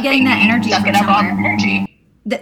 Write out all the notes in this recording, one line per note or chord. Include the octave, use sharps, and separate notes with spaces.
G#2
G2
G#2
G2
G#2
G2
G#2
G2
G#2
G2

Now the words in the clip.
be getting that energy from somewhere. Energy.